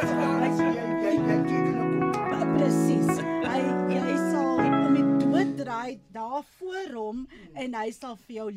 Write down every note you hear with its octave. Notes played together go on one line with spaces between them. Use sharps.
E3 G#3 B3 E4
E4
E4
C#3 E3 B3
F#4
F#4
F#4
G#4
F#4
E3 A3 C#4
F#4
E4
F#3 B3 D4
E4
C#3 E3 G#3 C#4 G#4
E5